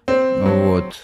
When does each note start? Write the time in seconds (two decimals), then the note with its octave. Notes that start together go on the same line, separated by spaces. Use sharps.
0.08 C4
0.46 F#3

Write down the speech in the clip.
Вот.